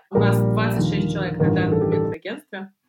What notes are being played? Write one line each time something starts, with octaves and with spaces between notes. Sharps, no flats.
A#1 A#2 G3 A#4
D#2 D3 F3
A1 G2 D#3 G3 A#4
A4
G4
A4